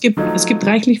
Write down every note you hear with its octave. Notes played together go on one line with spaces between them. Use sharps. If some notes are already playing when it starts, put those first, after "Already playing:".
F3 F#3 A3 D#4